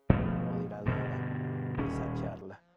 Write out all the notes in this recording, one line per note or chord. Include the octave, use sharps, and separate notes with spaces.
B2 F3 G#3 A3
G2 B2 D3
D#1 C#4